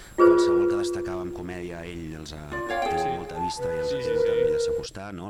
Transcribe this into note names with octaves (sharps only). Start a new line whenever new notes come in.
F4 G#4 B4 C5
F4 D5
F4 C#5 F5 G5
G#4 G5
A5
B4
A#4